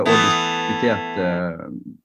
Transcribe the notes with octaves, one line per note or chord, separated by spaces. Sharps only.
E3 A3 B3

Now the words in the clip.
og diskutert eh,